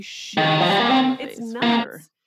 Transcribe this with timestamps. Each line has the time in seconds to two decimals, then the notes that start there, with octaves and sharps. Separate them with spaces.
0.37 D#3
0.60 F3
0.69 G3
0.80 A#3
0.91 C4
1.63 A#3